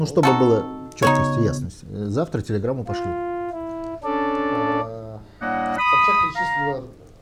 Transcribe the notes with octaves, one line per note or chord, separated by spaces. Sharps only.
C4 D#4 F#4 A4
C#3 B3 D#4 F#4 C#5
F4
E4
C#4 D4 A4 D5
A2 G3 A#3 D4 D#5 F#5
B5 D#6
F5 A#5